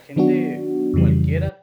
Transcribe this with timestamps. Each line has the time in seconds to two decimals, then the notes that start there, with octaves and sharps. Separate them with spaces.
0.16 D#3 F#3 B3 D4 F#4
0.94 F2 C#3 E3 G3